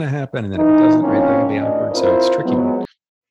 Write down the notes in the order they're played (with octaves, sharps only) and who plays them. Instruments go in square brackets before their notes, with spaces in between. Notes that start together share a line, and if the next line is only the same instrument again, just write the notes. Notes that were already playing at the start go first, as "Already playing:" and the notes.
[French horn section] E3 D#4
C3 F3 A#3 C4 C#4
D2 A2 D3 D4 D5 D#5
C4 E4 F4 A#4 C5
F#3 G#3 B3